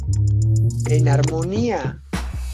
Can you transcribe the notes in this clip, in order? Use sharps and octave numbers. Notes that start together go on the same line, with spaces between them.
G2
G#2
A2
A#2
B2
C3